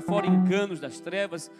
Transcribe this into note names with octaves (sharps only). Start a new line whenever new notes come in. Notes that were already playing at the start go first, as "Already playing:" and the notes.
F3
G4
F#3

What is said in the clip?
fora enganos das trevas.